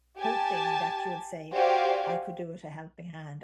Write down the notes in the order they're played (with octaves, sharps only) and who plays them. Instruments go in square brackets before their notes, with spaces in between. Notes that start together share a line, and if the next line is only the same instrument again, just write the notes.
[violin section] G4 G#5 A5
F#4 G4 C5 D5 F5 G#5